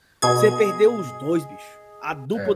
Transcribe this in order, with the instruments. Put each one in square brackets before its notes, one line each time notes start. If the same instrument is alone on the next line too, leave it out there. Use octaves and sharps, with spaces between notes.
[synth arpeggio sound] B2 G#6 [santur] G#4 D#5